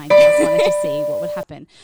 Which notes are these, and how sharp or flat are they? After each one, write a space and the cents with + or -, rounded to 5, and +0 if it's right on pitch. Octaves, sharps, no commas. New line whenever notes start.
D5 +15 B5 +5